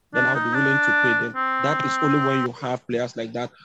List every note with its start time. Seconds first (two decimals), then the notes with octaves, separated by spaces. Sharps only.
0.14 D4
0.35 D#4
0.54 D4
1.36 C4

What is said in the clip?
Then I'll be willing to pay them. That is only when you have players like that.